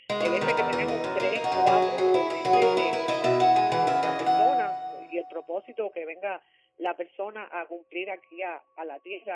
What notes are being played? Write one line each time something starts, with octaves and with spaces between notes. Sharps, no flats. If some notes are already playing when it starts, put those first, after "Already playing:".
G#3
C#5
E2 B4
D#3
E2
E3
D#4
F#2
A#3 A#4
D#4
F#4
F#2
F#3 G#4
E4
F#3
E4
E4
F#3 F#4
G#4
F#3 A#4
E4 B4
E4 B4
E4 D#5
B2 E5
E4 F#5
G#3 G#5
E3 F#5
C#3 E5
E3 D#5
E3
F#5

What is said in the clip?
hay veces que tenemos tres, cuatro, depende eh, la persona y el propósito que venga la persona a cumplir aquí a, la tierra.